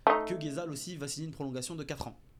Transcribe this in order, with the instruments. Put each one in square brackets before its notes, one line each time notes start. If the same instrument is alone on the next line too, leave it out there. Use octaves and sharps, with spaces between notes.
[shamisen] A3 D#4